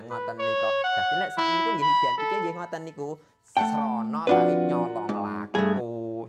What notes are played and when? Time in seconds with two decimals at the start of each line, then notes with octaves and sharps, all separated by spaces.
0.10 B4
0.39 C#5
0.84 F#5
1.38 E4
1.81 B5
2.18 A4
3.57 A3 F#5 G5 A5
4.27 F2 D4 F4 F#4 B4 F#5
5.09 G#2
5.55 G2 A3 G#4